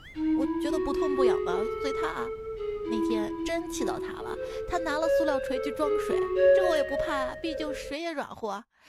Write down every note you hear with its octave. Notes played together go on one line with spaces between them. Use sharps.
D#4
E4
F#4
F#4
G#4
A4
G#4
E4
E4
E4
E4
F#4
A4
C5
A4
C5
C#5
C5
A4
G#4
F#4
C#5
D#5
C#5
C5
A4
C5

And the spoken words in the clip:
我觉得不痛不痒的，随她。那天真气到他了，他拿了塑料锤去装水，这我也不怕，毕竟水也软和。